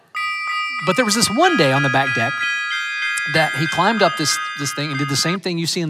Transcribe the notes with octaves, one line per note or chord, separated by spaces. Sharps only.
D#6 B6 D7
D#6 B6 D7
D#6 B6 D7
D#6 B6 D7
F6 G#6 B6 D#7 G7
F6 G#6 B6 D#7 G7
F6 G#6 B6 D#7 G7
F6 G#6 B6 D#7 G7
G6 C7 G7
G6 C7 G7
G6 C7 G7
G6 C7 G7
D#6 G6 C7
D#6 G6 C7
D#6 G6 C7
D#6 G6 C7